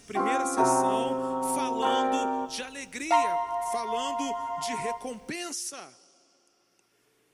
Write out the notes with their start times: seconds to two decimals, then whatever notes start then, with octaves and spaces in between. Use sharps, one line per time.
0.15 C4 C#4 F4 G4
0.57 C3 F#3 C4
1.82 C4 A#4 D5
3.11 F5 A#5 C6